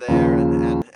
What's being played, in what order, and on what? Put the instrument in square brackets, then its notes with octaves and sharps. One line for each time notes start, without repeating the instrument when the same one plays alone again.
[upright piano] D#2 C#3 F3